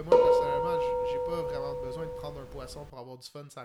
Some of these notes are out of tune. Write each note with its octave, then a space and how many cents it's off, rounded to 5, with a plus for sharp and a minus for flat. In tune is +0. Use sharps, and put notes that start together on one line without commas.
B4 +10 A#5 +0